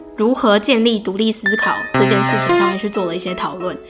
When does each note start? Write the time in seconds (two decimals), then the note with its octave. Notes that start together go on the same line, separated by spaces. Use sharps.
1.46 A6
1.94 C3
2.49 F4